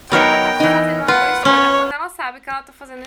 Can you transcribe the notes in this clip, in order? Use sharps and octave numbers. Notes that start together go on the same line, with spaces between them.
F#3 B3 D#4 A#4 C#5 G5
E3 D#4
F4 B4 F#5
C#4 C#5